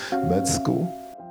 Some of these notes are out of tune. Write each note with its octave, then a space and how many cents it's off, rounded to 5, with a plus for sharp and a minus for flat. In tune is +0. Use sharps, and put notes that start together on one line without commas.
C#4 -30 F#4 -5 F5 +0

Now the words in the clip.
med school.